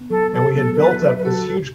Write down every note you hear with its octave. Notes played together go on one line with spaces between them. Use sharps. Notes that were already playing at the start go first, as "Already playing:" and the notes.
Already playing: B3
F#3 A4
F#3 A4
B3 A4
A4
F#3 B4
F#3 B4
B4
F#4 A4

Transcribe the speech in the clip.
And we had built up this huge